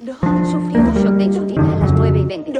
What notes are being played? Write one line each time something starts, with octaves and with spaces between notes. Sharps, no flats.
F3 D4
D2 A#3
G3
F#2 D3 D#3
F2 C#3 F#3